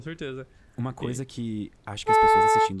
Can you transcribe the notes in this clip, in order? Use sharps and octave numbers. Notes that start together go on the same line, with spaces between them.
A4